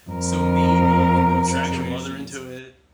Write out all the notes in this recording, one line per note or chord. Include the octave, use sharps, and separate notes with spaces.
F2 A#4